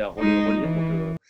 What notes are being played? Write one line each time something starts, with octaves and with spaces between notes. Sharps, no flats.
G#3 D#4
E3